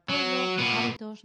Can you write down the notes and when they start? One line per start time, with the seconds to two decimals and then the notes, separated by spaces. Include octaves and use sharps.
0.09 F#3
0.59 A#2 B3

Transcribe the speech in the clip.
pueblo, hábitos,